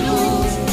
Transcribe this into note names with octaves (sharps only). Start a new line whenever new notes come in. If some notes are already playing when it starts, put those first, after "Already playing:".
Already playing: A#2 G#3 F#5
A#2 G#3